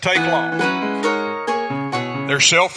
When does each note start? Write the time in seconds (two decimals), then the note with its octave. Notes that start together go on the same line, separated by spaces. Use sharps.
0.15 E3 B3 E4 B4 F#5
0.52 E3
0.59 F#3 C#4 E4 B4 F#5
0.82 G#3
1.03 D#4 A#4 C#5 F#5
1.47 A#3 G#4 C#5 G#5
1.70 C#3
1.92 B2 E4 G#4 C#5 F#5
2.14 C#3